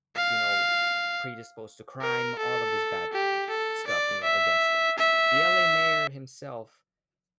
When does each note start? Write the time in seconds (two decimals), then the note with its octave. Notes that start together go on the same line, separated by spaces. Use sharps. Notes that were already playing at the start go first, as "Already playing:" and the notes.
0.17 F5
2.02 A#4
2.39 A4
3.13 G4
3.50 A4
3.87 D5
4.24 E5
4.98 E5